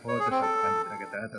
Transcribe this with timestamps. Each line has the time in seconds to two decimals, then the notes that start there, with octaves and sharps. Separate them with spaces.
0.08 C#5
0.19 G#4
0.31 C4
0.42 A4